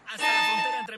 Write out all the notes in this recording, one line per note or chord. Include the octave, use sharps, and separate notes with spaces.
D#4 A5